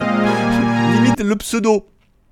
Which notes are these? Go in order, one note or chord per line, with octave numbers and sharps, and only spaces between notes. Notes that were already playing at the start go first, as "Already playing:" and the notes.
Already playing: A#2 G#3 C4 D#5 F5
A#2 G3 A#3 G#5
A#5